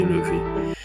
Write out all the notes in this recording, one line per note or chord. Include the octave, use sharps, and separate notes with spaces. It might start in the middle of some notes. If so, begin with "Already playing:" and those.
Already playing: E2 E3 G3 A4
A4
G4
E4
E3 G3